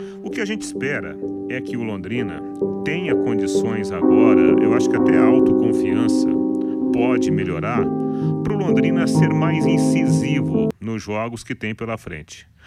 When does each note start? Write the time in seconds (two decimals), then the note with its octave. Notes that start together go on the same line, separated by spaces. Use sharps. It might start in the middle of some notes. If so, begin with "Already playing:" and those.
Already playing: G3
0.28 D4 G4
0.75 G3
1.22 D4 G4
1.68 G3
2.15 D4 G4
2.61 G3
3.08 D4 G4
3.55 G3
4.01 C4 D#4 F#4
4.48 G3
4.95 C4 D#4 F#4
5.42 G3
5.88 C4 D#4 F#4
6.35 G3
6.81 C4 D#4 F#4
7.28 D#3
7.75 A3 C4 G4
8.21 D#3
8.68 A3 C4 G4
9.15 D#3
9.61 A3 C4 G4
10.07 D#3
10.54 A3